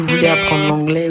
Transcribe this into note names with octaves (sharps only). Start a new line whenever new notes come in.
B3
G3